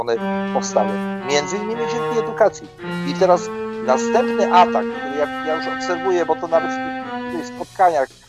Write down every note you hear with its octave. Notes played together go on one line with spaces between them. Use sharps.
G3
G3
F#3
D#3
F3
A3
A#3
C4
C4
B3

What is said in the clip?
one powstały. Między innymi dzięki edukacji. I teraz następny atak, który ja, ja już obserwuję, bo to nawet w tych, w spotkaniach